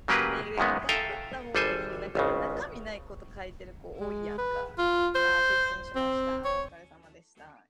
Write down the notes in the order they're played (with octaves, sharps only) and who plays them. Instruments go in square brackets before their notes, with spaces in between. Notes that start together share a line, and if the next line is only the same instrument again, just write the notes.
[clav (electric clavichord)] C#3 F#3 A#3 G4 G#4 B4
F#2 A#2 D#3 G#3 B3
A4 E5 F5 G5 G#5 A#5
G#1 G3 A4 C5 G#5
G#1 C#2 C#3
[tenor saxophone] G#3
B4
F4
C5
C4
C#5